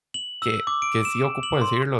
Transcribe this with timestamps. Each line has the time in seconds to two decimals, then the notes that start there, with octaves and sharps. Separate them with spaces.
0.14 F#7
0.42 E6
0.67 D6
0.82 D7
1.05 E7
1.43 F#7
1.61 C6